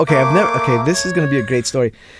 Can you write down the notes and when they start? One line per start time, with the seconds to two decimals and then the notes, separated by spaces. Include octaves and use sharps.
0.07 A3 A#3 D6
0.93 C#5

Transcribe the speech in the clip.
Okay, I've never. Okay, this is gonna be a great story.